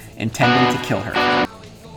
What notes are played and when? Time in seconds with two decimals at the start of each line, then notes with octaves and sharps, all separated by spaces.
0.43 B3 D4 F#4
1.16 B3 D4 F#4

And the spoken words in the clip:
intending to kill her.